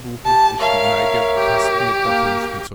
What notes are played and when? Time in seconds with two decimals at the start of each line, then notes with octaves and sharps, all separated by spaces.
0.25 G4 A5
0.60 A#4 C#5 E5 F5
1.37 G4
2.05 A#3 F5